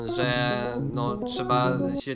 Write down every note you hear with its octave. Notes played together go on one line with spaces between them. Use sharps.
F4
C#3
C#3
G#3
B3
C#3
C#3
G#3
B3
F#4
C#3
F#3
C#4